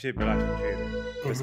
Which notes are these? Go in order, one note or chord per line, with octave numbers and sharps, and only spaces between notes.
A1 A3 B4 B5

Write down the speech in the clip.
شيء ببلاش في الأخير يعني. بس